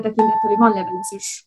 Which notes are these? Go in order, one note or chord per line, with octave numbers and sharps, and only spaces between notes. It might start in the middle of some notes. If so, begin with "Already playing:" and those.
A5